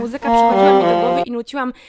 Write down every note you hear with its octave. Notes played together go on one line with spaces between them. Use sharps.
A#3
G3
F3